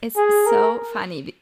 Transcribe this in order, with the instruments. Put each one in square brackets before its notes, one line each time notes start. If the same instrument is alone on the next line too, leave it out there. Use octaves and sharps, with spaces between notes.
[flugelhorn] G#4
A#4